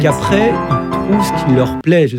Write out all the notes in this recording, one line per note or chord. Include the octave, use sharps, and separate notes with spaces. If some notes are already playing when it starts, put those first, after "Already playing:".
Already playing: C3
C2 B5
C2 B5
G#5
F3 C6
C3 D6
C2 C6
C2 A5
B5
A5
E3
C3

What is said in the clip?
qu'après, ils trouvent ce qui leur plaît.